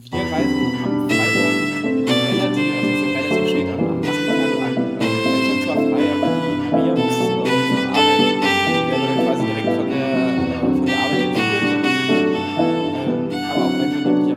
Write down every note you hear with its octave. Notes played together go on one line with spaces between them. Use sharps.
E2 B5
D3 G3 C4
B2
G3 D4
A2 E5
G3 B3 D4
D3
A3 C4
B2 D5
G3 D4
D3 C5
G3 D4
G2
D3 F#3 A3
F#2
E3 G3
D3 B4
A3 C4 E4
C3
G3 B3 E4
A2 C5
G3 C4 E4
G2
D3 A3 C4 E4
G2 B4
E3 B3 E4
G2
E3 A3 C4 E4
B2 A4
F#3 A3
C3 B4
G3 C4
G2 A4
D3 G3 B3
F#2 G4
E3 B3
C3 A4
F#3 B3 E4
A2 G4
G3 B3 E4
C3 F#4
F#3 C4
E2
D3 F#3 C4
G2 G4
D3 F#3 B3
A2 F#4
G3 D4
C3 F#4
F#3 A3 D4
G2 A4
E3 B3 E4
G2
E3 G3 B3
G2 F#5
D3 F#3 C4 E4
D3
F#3 B3 D4